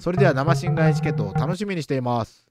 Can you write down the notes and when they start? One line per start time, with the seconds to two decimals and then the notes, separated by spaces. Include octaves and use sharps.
0.17 C#3
0.48 C#3
0.67 D3
0.77 E3
0.86 D#3
1.06 D#3
1.35 D#3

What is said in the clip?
それでは生心眼エチケットを楽しみにしています。